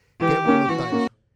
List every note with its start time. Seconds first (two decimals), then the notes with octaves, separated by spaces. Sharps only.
0.21 E3 G4
0.45 A#3 C#4
0.69 E3 F#4
0.92 A#3 C#4